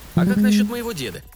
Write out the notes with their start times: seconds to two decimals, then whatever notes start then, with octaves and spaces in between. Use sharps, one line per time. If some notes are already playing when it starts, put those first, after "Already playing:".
0.17 F3
0.27 G3
0.36 G#3